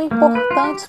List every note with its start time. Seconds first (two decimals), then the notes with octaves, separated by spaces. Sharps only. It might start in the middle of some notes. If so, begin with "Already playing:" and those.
0.11 A#3
0.35 B4
0.51 F4
0.64 G4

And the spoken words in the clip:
importantes